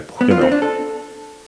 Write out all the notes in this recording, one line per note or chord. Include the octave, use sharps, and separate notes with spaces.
B3
F4
C4
D4
A4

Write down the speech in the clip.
Por que não?